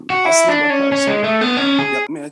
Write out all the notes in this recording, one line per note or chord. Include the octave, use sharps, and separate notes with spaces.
F#4
E4
D4
C#4
C#4
G#3
A3
B3
C#4
G#4